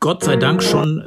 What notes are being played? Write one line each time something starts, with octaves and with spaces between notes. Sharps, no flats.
F#3 A#3
A#3
F3 G#3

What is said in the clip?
Gott sei Dank schon